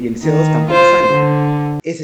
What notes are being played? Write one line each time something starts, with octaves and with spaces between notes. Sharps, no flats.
D#3
F4 C5
D3